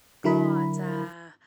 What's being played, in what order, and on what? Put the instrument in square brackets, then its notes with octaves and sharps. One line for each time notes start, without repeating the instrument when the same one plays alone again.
[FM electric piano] D3 F#3 E4 A#4 B5